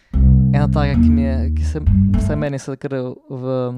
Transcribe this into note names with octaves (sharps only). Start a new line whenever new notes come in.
C2
D#2
G2
A3